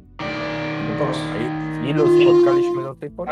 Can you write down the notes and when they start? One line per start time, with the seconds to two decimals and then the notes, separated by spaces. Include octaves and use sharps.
0.20 D#3 D5
1.96 F4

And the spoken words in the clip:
Po prostu. Ilu spotkaliśmy do tej pory?